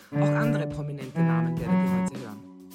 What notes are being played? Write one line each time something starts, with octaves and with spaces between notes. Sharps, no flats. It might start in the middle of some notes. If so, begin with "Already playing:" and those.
D3
E3
F#3